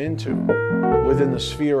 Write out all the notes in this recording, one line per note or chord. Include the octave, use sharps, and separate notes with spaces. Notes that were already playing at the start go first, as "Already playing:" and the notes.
A2
F3 A3 C4
A2 A#4
F3 A3 C4
F#4
C2 A4
C3 F3
C2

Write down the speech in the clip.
into, within the sphere